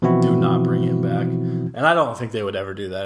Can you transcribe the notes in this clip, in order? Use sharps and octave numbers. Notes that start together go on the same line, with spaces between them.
B2 E3 F3 C4 E4 F#4